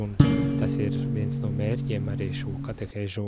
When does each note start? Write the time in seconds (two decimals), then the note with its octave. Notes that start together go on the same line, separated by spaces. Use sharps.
0.19 C#3 A#3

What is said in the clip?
un tas ir viens no mērķiem arī šo katehēžu